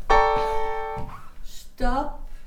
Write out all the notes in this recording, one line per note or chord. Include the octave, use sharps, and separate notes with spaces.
A4 D5 G5 A5 A#5 C#6